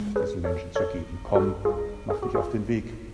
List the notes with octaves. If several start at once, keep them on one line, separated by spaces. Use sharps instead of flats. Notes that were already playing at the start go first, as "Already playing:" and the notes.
Already playing: B2 G#3
G#4 B4
A4 C#5
A4 C#5
F#4 A4
F4 G#4
G#4
F#4
F4 G#4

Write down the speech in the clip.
diesen Menschen zu geben. Komm, mach dich auf den Weg,